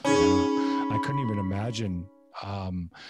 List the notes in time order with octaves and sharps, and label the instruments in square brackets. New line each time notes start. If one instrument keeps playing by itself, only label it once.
[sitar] C#4 [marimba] D#4 G#4 [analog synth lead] B5